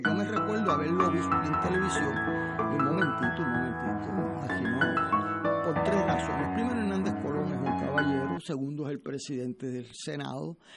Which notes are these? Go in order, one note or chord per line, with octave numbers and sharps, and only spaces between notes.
G#2 F#6
E3 E6
F#2 D6
F#2 D6
E2 E6
E6
E2
G#6
A2 A6
G#6
E3
A2 D6
E6
E3
F#6
E2 G#6
E2 G#6
G#2
E3
F#2 A6
G#6
E3 F#6
E6
G#2 C#6
E3 D5
E2 D5
E5
D5
E2 F#5
F#2
F#2
G#2
F#3
F#2 G#5
F#2 F#6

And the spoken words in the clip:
Yo me recuerdo haberlo visto en televisión. Y un momentito, un momentito, aquí no, por tres razones. Primero, Hernández Colón es un caballero, segundo, es el presidente del Senado